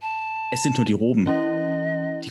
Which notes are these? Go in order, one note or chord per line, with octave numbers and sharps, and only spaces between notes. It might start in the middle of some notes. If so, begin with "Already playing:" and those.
A5
E3 C#4 E4 D#5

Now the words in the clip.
es sind nur die Roben. Die